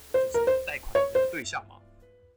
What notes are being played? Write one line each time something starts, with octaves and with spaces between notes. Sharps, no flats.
C5
A#4
C5
C#5
C5